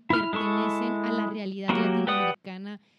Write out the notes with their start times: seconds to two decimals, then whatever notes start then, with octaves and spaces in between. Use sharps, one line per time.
0.10 E4 F6
0.33 G#3 E4 A4 C#6
1.69 F#3 A#3 F#4 G4 A#4
2.07 G4 B4 D5 F#5 D#6